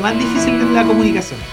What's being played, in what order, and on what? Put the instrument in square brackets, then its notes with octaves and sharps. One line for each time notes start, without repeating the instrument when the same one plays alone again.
[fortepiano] A#2 [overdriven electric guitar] E3
[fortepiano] E4
A#2
E4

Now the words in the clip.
más difícil la comunicación.